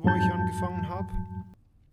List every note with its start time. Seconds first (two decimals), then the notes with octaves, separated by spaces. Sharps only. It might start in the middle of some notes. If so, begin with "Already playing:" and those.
0.04 F2 G#2 F#3 A5 G6